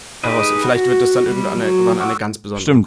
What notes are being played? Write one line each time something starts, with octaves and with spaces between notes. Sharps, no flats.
D#4 G4 G#4 B4 D#5
F#4
G3
F#3
F#5 C#6 D6 E6 F#6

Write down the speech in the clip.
Daraus, vielleicht wird das dann irgendwann eine, ganz besondere Stimmt.